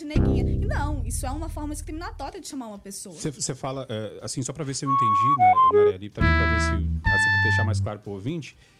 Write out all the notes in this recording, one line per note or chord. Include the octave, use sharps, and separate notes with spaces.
D#1 C2 G2
C#6
F#5
C6
G#4
D#2 E3 E4
G2 A5